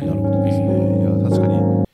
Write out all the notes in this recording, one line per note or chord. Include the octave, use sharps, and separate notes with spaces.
G#2 D#3 F#3 C#4
C#4
C4
G#2 D#3 F#3
G#2 D#3 F#3 C#4
A#3